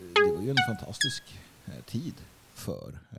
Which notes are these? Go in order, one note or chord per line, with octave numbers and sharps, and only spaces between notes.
G#4
F#5
G#6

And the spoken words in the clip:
det var ju en fantastisk tid för